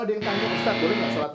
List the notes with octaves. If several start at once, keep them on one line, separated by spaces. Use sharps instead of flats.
A#2 C#5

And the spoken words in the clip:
ada yang tanya Ustadz boleh nggak sholat